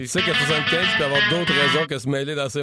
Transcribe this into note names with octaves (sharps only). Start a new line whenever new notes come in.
A3
B3
A3
B3
A3
G#3
F#3
E3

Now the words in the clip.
Tu sais qu'à 75, il peut y avoir d'autres raisons que se mêler dans ses